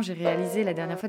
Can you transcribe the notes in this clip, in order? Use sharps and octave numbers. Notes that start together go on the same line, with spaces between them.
A#3 C5 D#5 E5
G2
F#3